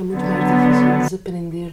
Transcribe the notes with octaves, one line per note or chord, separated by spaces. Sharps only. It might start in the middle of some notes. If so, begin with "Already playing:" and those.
D3 F#3 B3